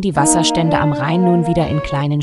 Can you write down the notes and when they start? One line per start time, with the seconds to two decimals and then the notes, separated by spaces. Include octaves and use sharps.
0.15 A#3 D#4
0.63 D4
1.05 A#3
1.61 C#5